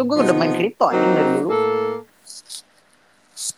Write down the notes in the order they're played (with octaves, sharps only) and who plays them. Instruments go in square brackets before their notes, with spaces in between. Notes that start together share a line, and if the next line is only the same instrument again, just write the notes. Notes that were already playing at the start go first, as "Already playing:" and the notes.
[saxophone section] C3 F3 B3 D#4
F#3 A#3 C4 D#4
A2 A#3 A4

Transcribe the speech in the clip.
gue udah main kripto anjing dari dulu